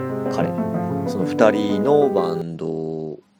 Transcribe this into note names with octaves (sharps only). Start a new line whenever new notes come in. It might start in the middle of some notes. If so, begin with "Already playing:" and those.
Already playing: C3 C4
G#3
C4
F3
A3
F3
C#3
B3
D3
B3
B3
G#3
G#3
G4
G4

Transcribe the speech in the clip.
彼。その2人のバンド